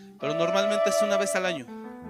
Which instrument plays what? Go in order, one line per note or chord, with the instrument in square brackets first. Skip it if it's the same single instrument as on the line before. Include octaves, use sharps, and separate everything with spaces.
[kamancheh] D5 E5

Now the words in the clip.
Pero normalmente es una vez al año.